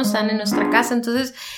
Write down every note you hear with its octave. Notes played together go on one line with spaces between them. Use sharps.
G#3
B3 D4 F4 G#4